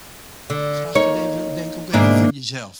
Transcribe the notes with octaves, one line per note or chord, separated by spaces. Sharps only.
D3
A#3 D#4 C#5
G#2 B2 A#3 D4 E4